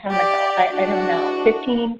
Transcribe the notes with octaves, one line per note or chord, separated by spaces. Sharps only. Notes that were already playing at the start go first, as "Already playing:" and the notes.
G4 D5
G#2 D4 E4 F#4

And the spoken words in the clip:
time ago. I, I don't know, 15,